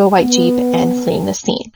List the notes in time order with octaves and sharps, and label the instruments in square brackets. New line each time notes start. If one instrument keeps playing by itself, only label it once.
[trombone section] B3